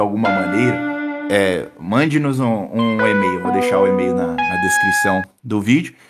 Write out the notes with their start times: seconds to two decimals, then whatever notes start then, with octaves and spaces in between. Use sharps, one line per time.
0.25 D4 F5
2.79 C6
2.99 B4
3.45 B3
4.38 G#5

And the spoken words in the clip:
alguma maneira, é, mande-nos um, um, e-mail. Vou deixar o e-mail na, na descrição do vídeo